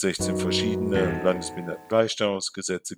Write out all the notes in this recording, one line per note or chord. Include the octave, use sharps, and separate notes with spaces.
F#2 D#4 F#4 B4 D#5
E2 G2 D#4 A4 C5 F#5 A5